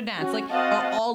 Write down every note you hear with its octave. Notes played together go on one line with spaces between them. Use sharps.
C#4 F#4
C4 F#4 D#5 F5 F#5 A5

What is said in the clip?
dance, like, are all